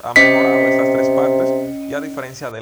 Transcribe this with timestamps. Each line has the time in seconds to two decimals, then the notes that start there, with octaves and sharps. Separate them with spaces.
0.16 C3 C#4 D#5 B6 C#7